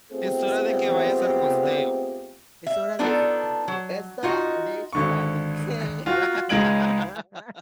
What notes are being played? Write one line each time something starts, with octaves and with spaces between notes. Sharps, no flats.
A3 B3 C4 F4 G4 G#4
E5
B3 D4 D#4 F4 A4
F#3
D#4 F4 F#4 D#5
G#1 D3 C#6
F4 F#4
C#2 G#3 D#4 G#6 D7 F#7